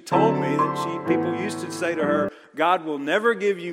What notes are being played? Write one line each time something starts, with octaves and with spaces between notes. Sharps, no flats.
D3 F#3 C4 E4 A5
C6
A2 E3 B3
A2 G3 D4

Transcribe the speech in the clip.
told me that she, people used to say to her, God will never give you